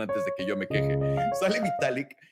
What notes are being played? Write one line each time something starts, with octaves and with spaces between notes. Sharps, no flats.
C#5
C#5
C#2 C#3 D#5
D#5
F5
C#5
D#5
F5
D#5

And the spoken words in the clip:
antes de que yo me queje. Sale Vitalik